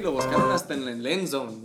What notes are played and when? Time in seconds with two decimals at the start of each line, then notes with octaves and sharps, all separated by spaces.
0.18 C3 C5 C6
0.36 C5 C6